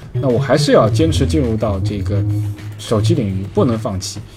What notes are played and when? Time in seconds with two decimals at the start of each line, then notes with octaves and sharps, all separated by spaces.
0.15 B2
0.37 C#3
0.58 D3
0.81 B2
0.92 A2
1.02 F#2
1.13 E2
1.68 F#2
1.82 G#2
1.97 F#2
2.11 G#2
2.99 A2
3.57 G#2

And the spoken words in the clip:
那我还是要坚持进入到这个。手机领域不能放弃，